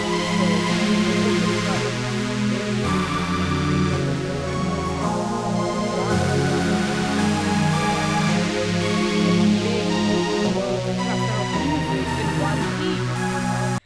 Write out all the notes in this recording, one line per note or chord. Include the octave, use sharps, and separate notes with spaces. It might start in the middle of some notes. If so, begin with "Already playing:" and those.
Already playing: G#2 F3 G#3 B5
C6
A2 F3 G#3
B2 G#3
F2 D3 F#3 D6
E2 C#3 F#3
C#6
A#2 F3 G#3
C6
F#2 C#3 F3 G#3 F#5
F#2 D#3 G#3 G#5
D6
G#2 F3 G#3
C#6
G#2 F3 G#3
A#5
B2 F#3
B5
E2 C3 D#3 A#5
A5
B2 F#3
G#5